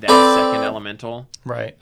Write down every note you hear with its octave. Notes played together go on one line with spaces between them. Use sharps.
C4 A4 B4 D5